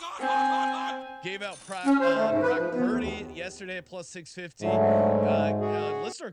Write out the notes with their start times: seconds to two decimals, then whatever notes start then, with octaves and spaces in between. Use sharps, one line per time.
0.20 C4 G#5
1.86 C#4
2.00 C5
2.15 A3
2.29 G#2
2.42 B4
2.57 F3
2.75 B3
2.87 E2
3.01 D#2
4.63 G#2 D3 F#3 A3
5.61 F#4 G#4